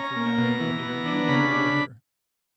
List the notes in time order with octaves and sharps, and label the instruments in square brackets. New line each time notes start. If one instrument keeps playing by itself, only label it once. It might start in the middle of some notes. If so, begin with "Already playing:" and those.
Already playing: [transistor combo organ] C#4 A#5
A#3
B2
E3
B3
D4
C#3 B5
D4